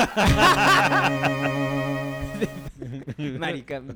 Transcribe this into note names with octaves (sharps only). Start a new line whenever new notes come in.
C#3 D#5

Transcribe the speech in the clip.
ah. Marica,